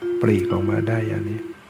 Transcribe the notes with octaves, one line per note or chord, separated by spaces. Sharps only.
F4
E4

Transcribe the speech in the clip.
ปลีกออกมาได้อย่างนี้